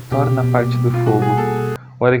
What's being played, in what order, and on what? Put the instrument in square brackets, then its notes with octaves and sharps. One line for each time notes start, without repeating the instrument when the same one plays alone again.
[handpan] B2 [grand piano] G4
[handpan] B2
B2
A#3
G3
[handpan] B2 [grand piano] F4
[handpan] G3 [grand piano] F#4
[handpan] G3 [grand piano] G#4
[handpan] A#3 [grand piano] A4
[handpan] A#3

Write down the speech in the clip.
torna parte do fogo. Olha